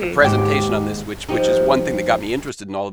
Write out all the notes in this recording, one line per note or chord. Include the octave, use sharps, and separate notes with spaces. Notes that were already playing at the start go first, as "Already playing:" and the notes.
D#2 G#2 G4
F3 G3 D#4